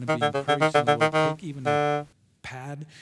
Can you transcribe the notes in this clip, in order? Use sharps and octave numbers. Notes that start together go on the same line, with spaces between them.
D#3
D3
C#3
D3
D#3
D3
D3
D#3
D#3
D3